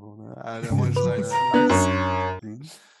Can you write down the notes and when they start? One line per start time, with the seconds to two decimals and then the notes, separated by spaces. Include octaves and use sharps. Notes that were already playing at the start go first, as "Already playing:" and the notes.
0.71 G#2 C#3
0.96 B4
1.31 A#5
1.54 B3 D4 F#6
1.69 F#2 C#5